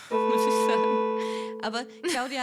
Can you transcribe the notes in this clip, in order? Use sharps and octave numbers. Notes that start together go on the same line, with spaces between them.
A3 B4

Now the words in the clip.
muss ich sagen. Aber Claudia